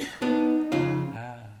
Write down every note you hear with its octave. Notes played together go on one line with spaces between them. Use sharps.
B3 D4 D#4
F2 C#3 F4